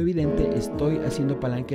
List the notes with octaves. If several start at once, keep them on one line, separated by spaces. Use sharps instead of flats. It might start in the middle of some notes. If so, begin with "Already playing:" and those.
E2 G#3 A3
D#3 F#3 A3 A#4
C2